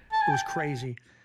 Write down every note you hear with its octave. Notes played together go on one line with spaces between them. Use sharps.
A5
G#5
G5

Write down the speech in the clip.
It was crazy,